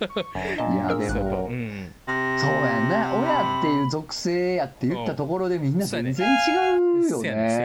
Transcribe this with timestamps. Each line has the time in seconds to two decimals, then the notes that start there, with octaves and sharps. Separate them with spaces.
0.10 C#6
0.35 G1 F#2 D4
0.58 A#2 D#5 A5
0.88 G#4 A#4 E6
1.09 A1 F#6
1.25 A#4
2.08 C3 A#6
3.26 B5
6.18 F5 G#5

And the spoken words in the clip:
いや、でそうやっぱもう、ん。そうやんな。親っていう属性やって言ったところでみんな全然違うよねそうやね